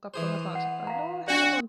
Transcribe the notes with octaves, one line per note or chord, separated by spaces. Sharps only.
E3 G#4 C5
F#5
F5 A#5
D4 F#4 D5